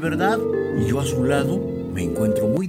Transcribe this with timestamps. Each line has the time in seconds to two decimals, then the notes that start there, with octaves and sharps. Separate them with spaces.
0.04 G1 G2 E3 A#3 D4
0.20 A4
0.37 A#4
0.53 G4
0.70 F1 F2 D3
1.03 A#4
1.13 C5
1.25 A#4
1.34 D2 C3 F3 A3 C4
2.00 E2 D3 G3 C4 G4 A4
2.16 C5
2.32 C5